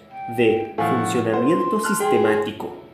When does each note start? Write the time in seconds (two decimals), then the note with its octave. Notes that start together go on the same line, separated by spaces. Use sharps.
0.10 G5
0.78 A2 F3 A4 F5 F#5 G#5
1.33 B4 C5 F#5 C6
1.84 A5 F6 F#6
2.00 G#4 G5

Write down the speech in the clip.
de funcionamiento sistemático,